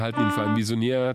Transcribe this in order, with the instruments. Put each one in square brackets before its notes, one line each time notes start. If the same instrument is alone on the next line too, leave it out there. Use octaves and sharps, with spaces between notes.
[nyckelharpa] D4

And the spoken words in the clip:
halten ihn für einen Visionär,